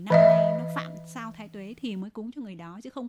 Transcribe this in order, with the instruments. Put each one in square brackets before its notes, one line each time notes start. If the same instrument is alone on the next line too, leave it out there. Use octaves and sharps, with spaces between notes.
[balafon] E3 D#5 E5